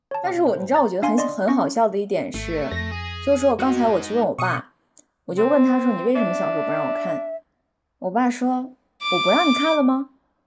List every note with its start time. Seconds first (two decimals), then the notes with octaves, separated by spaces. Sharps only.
0.11 C#5 A5
0.53 C5
0.75 A#5 A6
1.02 D4 F5 G#5 C6
1.18 D5 D#5 C6
1.48 C#4 C#6 A#6 C#7
2.34 G#1 A3
2.71 F2 A#6
2.91 G#4
3.59 G#3 D#4 F#4
4.39 B2 C#6 D#6 C#7
5.38 C4 C5
6.15 D4 E5
9.02 D6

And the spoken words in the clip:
但是我你知道，我觉得很很好笑的一点是，就是说我刚才我去问我爸，我就问他说：“你为什么小时候不让我看？”我爸说：“我不让你看了吗？”